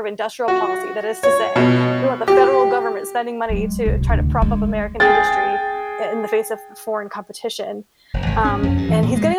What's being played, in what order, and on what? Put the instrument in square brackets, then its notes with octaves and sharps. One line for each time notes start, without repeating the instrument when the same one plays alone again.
[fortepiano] F#4
C#5
B2
G4
[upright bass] F#3 G#3
D1 C2
D2 D3
G#3
[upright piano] G#4 G5 A6
[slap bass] F1
G#1
C#4
F2
G2
E3
A#2
G#3